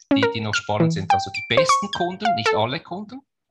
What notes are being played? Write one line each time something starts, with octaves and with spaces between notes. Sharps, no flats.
C#4
A#4
F6
E3
G5
D7
C5
C#6
G6
F5
A4